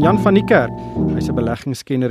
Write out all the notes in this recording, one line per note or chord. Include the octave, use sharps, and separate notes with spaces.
B1 A#2 G3 A5
D#2 D#3 F#3